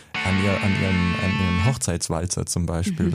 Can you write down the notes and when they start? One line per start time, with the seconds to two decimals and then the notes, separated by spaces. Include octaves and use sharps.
0.15 A3 F#5